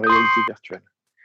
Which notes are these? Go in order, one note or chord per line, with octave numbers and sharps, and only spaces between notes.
C6 C#6 D#6 G6 C7